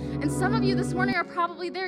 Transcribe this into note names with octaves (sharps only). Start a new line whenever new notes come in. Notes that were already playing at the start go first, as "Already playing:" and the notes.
Already playing: D2 C#3 B3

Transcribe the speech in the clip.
And some of you this morning are probably there.